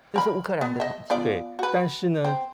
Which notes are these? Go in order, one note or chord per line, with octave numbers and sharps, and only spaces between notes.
A#4 B5
B3
D#5 E5
B3 F4 D5
F#4 B4
C4